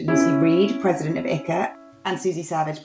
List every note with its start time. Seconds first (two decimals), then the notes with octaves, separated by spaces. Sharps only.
0.08 C#4 E4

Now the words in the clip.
Lucy Reed, president of ICCA, and Susie Savage,